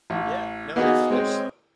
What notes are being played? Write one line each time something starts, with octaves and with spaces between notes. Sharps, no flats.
A1
A#3 B3 D#4 F#4 G#4
G#3 C4 C#5